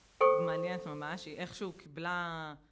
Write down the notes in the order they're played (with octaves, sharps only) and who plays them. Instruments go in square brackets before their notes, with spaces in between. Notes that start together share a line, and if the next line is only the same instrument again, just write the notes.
[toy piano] A4 C5 G5 C#6 D#6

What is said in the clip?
מעניינת ממש, היא איכשהו קיבלה